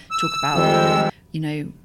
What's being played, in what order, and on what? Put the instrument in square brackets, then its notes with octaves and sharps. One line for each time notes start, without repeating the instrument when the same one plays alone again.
[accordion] E6
[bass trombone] F2 [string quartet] D#3 G3 G#3